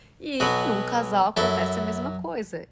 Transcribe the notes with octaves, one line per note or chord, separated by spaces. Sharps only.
B1 B2 F#3 F#4 B4
F#2 F#3 E4 A4